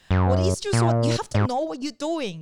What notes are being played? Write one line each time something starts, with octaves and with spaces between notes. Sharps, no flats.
F#2
A#2
G#2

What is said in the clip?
我的意思就是说，you have to know what you're doing.